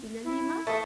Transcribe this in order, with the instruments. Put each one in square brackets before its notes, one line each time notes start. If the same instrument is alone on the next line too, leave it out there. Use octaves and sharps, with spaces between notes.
[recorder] E4
[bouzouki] A3 [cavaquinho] A4 D#6 [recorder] E5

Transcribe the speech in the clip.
filial Lima,